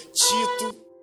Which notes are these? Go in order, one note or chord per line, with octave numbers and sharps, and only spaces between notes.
B4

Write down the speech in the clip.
Tito